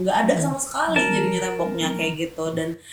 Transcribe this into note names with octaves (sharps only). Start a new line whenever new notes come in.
A#4 A5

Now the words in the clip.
Nggak ada sama sekali jadinya temboknya kayak gitu. Dan